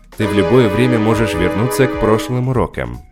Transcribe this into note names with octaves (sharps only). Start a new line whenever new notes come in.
D#4 G#4 B4 D5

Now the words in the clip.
ты в любое время можешь вернуться к прошлым урокам.